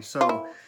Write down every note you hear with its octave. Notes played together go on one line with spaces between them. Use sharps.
F4
E4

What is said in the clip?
So